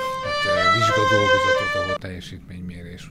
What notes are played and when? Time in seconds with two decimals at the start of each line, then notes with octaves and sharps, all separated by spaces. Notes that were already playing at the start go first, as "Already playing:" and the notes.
Already playing: C5
0.25 D5
0.58 E5
0.91 C5
1.57 D5